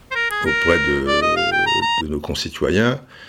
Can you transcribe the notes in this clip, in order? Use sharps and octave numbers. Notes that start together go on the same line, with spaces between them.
C5
A#4
G#4
A#4
D5
D#5
F5
G5
A#5
A#5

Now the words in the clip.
auprès de, nos concitoyens,